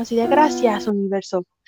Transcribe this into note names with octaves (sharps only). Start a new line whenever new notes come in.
B3 E4 F4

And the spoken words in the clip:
Así de gracias, universo,